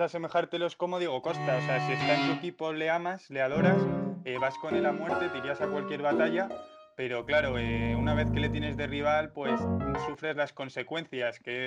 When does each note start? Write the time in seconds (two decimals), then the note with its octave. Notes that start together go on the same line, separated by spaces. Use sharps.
1.28 D3 F#4
2.00 C#3 F5
3.54 C#3 F3 G3
4.35 A#5 C6
4.71 G3 A3 D4 F4
5.08 F2 F#4 C#5 E5 G#5 F6
5.60 G3 A4 C#6
6.10 A#3 B3 D4 E4 F4 G4
6.50 D#5
7.22 G#1 A#3
9.45 A3 A#3 B4 D#5 E5 A#5
9.60 F#2 A#3 C#4
9.80 C2 C#3 G#4 E5
9.95 A#4 F#5 A5 C6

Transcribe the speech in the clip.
asemejártelo, es como Diego Costa. O sea, si está en tu equipo, le amas, le adoras, eh, vas con él a muerte, te irías a cualquier batalla, pero claro, eh, una vez que le tienes de rival, pues sufres las consecuencias, que